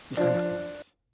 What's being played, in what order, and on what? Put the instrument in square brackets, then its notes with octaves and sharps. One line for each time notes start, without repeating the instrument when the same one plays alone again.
[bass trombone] F3 [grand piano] D4